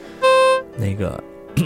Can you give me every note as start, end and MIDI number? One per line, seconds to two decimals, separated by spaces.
0.23 0.57 72